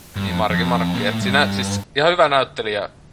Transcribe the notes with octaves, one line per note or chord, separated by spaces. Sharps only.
G2
F2
F2
A#2
A2
G2